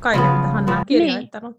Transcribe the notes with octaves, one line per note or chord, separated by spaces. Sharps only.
C#3 F3 B3
C#3 F3 B3